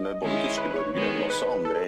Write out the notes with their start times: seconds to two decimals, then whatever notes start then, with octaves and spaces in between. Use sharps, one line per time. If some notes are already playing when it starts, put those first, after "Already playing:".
Already playing: D#5
0.23 D#3 G#3 C#4 E4
0.58 B4
0.71 B4
0.76 C#5
0.94 D#3 G#3 B3 D#4
1.30 B4
1.65 A4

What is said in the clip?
med både tyske borgere, men også andre